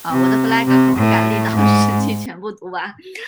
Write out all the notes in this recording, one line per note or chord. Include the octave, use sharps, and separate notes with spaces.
C3
C3
A2
G#2